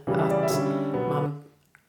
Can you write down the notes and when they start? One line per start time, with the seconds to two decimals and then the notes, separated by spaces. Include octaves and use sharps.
0.07 C#3 E3 G3
0.18 E5
0.31 D5
0.43 E5
0.50 D3 G3 C#4
0.93 B2 F#3 B3